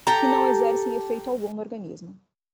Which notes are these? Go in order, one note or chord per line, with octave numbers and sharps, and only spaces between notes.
G4 A4 A#5